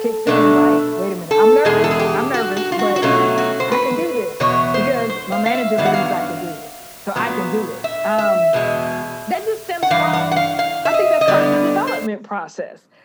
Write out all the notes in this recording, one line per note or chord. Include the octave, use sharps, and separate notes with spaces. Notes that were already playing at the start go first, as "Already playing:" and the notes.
Already playing: A4
B2 F#3 A3 D4
A4
E2 B2 G#3 G#4
A4
G#4
G4
F#4
F#4
F4
F#4
F#4
B2 F#3 A3 C#4 F4
F#4
C5
B4
E2 B2 F#3 B3 C#5
C5
C5
F5
F5
E5
G2 D#3 F#3 B3 D4 F5
F#5
F5
A#2 F#3 B3
E5
E5
E2 B2 G#3
F#5
G2 E3 F5
F#5
F#5
F5
F5
E5
D#5
D#5
D3 G3 B3 D5
C5